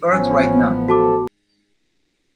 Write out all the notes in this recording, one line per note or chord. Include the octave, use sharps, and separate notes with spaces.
A1 F3 B3 C#4
F#4 A4 A5 D6